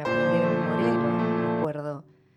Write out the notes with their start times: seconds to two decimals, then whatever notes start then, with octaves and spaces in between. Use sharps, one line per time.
0.05 A#2 C5
0.25 F3
0.43 A3
0.61 A#2
0.80 A#2
0.99 F3
1.19 A3
1.37 A#2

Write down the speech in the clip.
aprendí de memoria y lo recuerdo